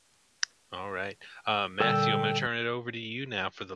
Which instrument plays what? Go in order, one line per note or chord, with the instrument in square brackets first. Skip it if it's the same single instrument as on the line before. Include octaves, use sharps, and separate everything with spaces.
[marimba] A#2 D3 G3 [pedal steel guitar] A4 G5 E6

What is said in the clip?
All right, uh, Matthew, I'm going to turn it over to you now for the